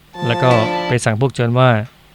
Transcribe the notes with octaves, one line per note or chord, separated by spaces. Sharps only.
F3 A5
D4 E4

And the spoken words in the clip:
แล้วก็ไปสั่งพวกโจรว่า